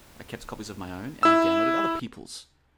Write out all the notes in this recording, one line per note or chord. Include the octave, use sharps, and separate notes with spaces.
E4 E6